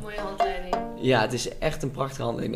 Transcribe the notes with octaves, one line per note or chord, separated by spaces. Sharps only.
D#3
G4 F5
D3 A#3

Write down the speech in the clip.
Mooie handleiding. Ja, het is echt een prachtige handeling.